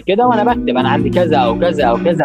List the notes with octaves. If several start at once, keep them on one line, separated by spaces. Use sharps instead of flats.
B2 A#3 D#4
A#2 F#3 B3 F4
F#3 D4 F4
F#3 D4 F4